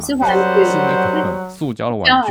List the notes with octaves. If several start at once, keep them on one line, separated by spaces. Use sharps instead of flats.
F#2 F#3 G3 C5 F#5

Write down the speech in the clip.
是玩具，是那个塑胶的玩具。